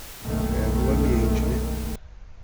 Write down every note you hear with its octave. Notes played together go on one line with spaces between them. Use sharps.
F#1 B1 D#3 A3